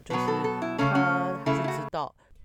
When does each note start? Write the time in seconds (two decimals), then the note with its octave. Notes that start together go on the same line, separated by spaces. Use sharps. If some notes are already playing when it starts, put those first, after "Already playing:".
0.10 B2 F#3 B3 B4
0.28 A4
0.44 A4
0.62 E4
0.78 C#3 A3 C#4
0.95 C#4
1.46 C#3 A3 E4
1.64 E4
1.68 F#4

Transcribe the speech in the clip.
就是他还是知道